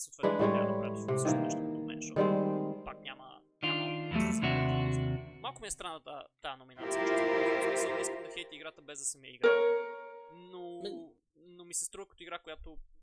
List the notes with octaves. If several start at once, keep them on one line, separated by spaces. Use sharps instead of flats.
E3 G#3 D4 B4
A2 G3 G#3 C#5
C3
D#3 E3 A#3
D#3 G3 G#3 C4
D#3 D4 F4
E2 F#3 G3 A3
D#2 C3 D4 F#4 E5
E4 F4 G4 A#4 C5
A#4 C#5